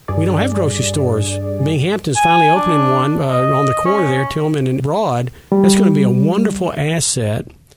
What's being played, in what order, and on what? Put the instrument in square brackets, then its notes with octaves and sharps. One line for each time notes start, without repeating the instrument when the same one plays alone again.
[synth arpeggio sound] G2 G#4 D5
[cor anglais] G#5
D4
D#5
C#4
[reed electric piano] G3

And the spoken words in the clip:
We don't have grocery stores. Binghampton's finally opening one uh, on the corner there, Tillman and Broad. That's going to be a wonderful asset.